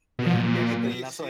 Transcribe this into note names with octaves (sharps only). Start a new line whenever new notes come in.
B2
F3
A#2